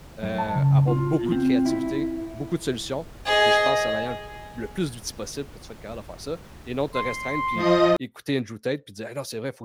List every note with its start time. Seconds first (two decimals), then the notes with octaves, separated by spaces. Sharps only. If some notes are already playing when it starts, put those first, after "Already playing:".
0.23 F#2
0.38 A5
0.55 C#3
0.88 F4
1.32 C4
1.66 E4
3.26 G#4 D#5
6.95 C6
7.54 F3 D#5 D#6